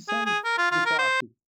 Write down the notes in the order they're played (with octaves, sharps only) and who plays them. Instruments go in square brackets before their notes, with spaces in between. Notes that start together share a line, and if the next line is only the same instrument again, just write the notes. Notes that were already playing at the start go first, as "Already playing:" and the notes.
[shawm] G#4
G#4
A#4
F4
F4
A#4
C5